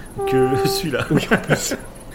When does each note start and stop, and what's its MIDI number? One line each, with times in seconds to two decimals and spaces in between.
0.19 0.84 67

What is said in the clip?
que celui-là. Oui, en plus.